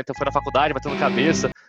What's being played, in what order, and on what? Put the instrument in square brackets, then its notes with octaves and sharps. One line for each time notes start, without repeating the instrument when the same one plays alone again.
[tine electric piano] A1 G#5 B6
[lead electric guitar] G3 E4 [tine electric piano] F#4
[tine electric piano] G#1 C3 A#6